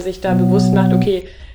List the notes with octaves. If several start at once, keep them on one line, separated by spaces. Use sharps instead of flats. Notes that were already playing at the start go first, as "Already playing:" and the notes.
B2 F#3 B3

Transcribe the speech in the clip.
sich da bewusst macht, okay,